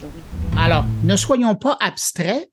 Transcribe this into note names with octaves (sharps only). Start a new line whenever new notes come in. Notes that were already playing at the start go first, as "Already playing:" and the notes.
E2
E3
G#2
A#2
A2